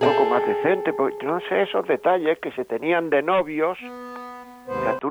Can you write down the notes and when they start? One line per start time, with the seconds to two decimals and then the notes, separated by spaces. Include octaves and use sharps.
0.01 G#4 A4 D#5 F#5 G5 A5
3.82 B3
4.68 D#2 G#2 C3 B3 B4 C5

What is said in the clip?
poco más decente, porque no sé esos detalles que se tenían de novios. O sea, tú